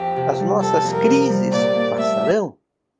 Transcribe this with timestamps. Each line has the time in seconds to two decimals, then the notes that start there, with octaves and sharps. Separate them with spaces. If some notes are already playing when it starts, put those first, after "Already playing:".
Already playing: F2 G4
0.16 C3
0.40 G3
0.62 F2 A4
0.84 F2
0.92 A#4
1.08 C3
1.29 G3
1.52 A#2 D5
1.74 A#2
1.98 A3 E5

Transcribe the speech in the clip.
As nossas crises passarão.